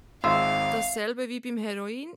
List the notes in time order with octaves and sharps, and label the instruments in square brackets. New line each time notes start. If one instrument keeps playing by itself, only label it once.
[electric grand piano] G#1 G#2 [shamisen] F4 [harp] E5 [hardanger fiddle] F5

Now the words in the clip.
Dasselbe wie beim Heroin.